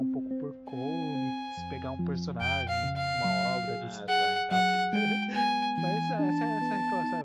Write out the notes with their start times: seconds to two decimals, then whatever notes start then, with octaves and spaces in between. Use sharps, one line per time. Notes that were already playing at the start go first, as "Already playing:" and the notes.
Already playing: C4
0.31 C4
0.73 C4 G#5
1.15 C4
1.57 F2
1.99 F3
2.41 F2 G5
2.69 F5
2.83 C#3
2.97 F5
3.24 F#3
3.68 G#4
4.09 G#4 F#5
4.51 F#3 F#5
4.93 G#3 G5
5.35 B3 G#5
5.77 E3 G#5
6.19 D4 A5
6.61 B3
7.03 D#4